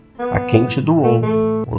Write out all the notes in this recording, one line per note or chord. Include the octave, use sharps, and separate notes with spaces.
B3
A3
A3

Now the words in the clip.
a quem te doou, ou